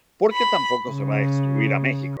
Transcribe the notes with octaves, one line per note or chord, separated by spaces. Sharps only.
B5
C#3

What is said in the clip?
porque tampoco se va a excluir a México.